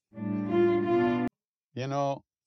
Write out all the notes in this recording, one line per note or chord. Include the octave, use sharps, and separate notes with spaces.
A2 G3 D4
F4
B2 B3 D4 F4